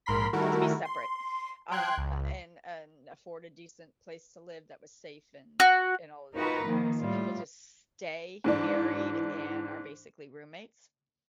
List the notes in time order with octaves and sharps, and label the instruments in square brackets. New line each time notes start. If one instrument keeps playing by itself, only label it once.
[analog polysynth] A#1 G#2 A#4 B5 C6 B6
D#3 G3 A3 E4 F#4 A#4
C6
G5 C6 F#6 G#6
C#2
[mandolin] F#4
[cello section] D#4 F4 F#4 A#4 B4
D#3 F3 A#3
A2 G3 F4
[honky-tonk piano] G#2 E3 D4